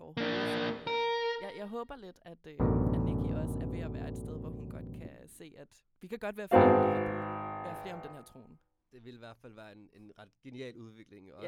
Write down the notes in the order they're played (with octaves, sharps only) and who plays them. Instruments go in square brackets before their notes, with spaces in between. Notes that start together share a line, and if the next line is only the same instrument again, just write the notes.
[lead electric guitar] A#3 D4
A#4
[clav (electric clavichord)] A1 F#2 B2 D3 D#3 A#4
[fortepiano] G#1 B3 C4 F#4 F5